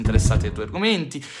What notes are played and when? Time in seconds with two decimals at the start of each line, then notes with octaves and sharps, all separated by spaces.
0.05 A2
0.15 F#2
0.25 B2
0.35 F2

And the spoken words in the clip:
interessate ai tuoi argomenti,